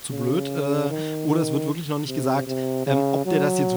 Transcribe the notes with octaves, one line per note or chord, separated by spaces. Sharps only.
C#3
D#3
D#3
C3
C3
C#3
F#3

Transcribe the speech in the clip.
zu blöd, äh, oder es wird wirklich noch nicht gesagt, ähm, ob der das jetzt